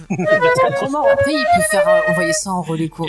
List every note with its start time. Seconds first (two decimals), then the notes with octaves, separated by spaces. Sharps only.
0.24 D#5
0.39 B4
0.55 C5
0.66 D5
0.70 C#5
1.01 C#5
1.16 C#5
1.32 D#5
1.47 F5
1.58 D#5
1.68 D#5
1.76 D5
1.84 D#5